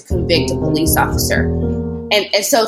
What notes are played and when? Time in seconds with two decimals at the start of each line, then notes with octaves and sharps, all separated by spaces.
0.10 E1
0.35 C3
0.62 D#3
0.86 E1
1.12 E1
1.37 E2
1.63 A#3